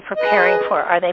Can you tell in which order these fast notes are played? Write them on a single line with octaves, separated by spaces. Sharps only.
D#5 B4 G#4